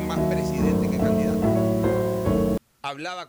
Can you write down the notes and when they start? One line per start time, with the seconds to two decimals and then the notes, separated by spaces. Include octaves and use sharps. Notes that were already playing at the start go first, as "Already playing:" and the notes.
Already playing: D#2 D#3 F#3 D#5
0.16 D#2 D#3 F#3 E5
0.58 G#1 F#2 D#3 A3
0.99 G#1 F#2 D#3 A3 E5
1.42 A1 A2 F#3 E5
1.55 C#5
1.83 A1 A2 F#3 C5
2.25 F#1 F#2 D#3 A3 C#5